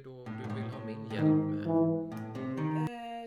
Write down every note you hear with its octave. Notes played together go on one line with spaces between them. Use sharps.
A2
G#2
A2
A2
A2
G#2 D#3
E3
A2
C3
D#3